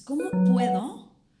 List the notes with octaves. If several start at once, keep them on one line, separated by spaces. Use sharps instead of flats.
B4
F#3
F#5